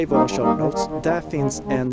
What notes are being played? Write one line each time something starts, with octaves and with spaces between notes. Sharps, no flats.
G3 A#3 D#4
G2
G3 A#3 D#4
D#3
G3 A#3
D#3
G3 A#3
D#2
C#3 G#3
D#2
C#3 G#3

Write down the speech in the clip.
i våra show notes. Där finns en